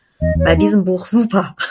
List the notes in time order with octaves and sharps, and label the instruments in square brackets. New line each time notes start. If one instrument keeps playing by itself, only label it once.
[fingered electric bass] E2 [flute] D#5
[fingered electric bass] E2 [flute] C#5
[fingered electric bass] E2
[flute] D#4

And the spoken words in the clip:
Bei diesem Buch super.